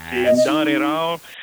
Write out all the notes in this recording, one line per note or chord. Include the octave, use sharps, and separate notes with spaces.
F#4
D#5
D#5
D#4